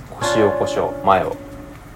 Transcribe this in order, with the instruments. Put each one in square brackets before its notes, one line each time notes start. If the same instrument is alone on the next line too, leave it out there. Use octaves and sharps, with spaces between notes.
[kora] C#4 D4 F4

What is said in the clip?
塩コショウマヨ。